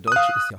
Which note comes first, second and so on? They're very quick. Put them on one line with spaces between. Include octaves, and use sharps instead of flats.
D#6 F#6 F5